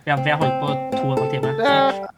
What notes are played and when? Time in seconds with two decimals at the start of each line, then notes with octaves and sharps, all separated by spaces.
0.17 C4
0.41 C4
0.67 C4
0.92 C4
1.17 A4
1.43 A4
1.69 G3